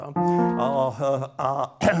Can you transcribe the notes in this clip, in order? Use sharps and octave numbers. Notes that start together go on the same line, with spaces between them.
F3
A#3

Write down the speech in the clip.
A, a,